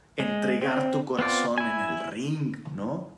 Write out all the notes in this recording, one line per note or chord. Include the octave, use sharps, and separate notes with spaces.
G#3
C4
B3 C4 F4 D5
E4 G#5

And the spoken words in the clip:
entregar tu corazón en el ring, ¿no?